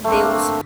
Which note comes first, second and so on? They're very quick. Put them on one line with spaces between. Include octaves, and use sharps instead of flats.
A3 C4 D4 A#3